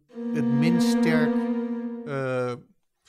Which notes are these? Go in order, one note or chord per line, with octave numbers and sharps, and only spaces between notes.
A#3 B3